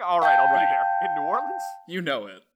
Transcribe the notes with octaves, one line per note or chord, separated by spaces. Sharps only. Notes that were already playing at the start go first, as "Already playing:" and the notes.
F5 G5 A5 G6